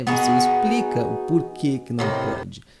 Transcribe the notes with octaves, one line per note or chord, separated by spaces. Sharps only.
B3 D#4 F#4 G#4
A2 C3 D#3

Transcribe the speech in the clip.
E você explica o porquê que não pode,